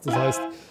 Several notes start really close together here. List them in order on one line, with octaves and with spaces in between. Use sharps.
E4 F5 G#5 C5